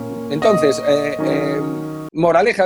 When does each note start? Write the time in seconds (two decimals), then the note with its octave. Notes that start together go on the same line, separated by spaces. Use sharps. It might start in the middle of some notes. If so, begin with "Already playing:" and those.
Already playing: A#2 A#3 C#4
0.42 D#5
1.19 D#3 F#3 C#4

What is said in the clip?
entonces, eh, eh, moraleja